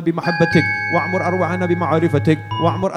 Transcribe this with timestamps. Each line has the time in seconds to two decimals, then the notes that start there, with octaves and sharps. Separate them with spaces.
0.23 G#5 G6 G#6
0.51 G#2 G6 C#7
2.51 A2 B5